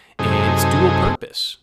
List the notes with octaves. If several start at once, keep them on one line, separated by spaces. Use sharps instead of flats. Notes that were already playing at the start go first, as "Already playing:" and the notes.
F#2 C3 A3 D#4 G#4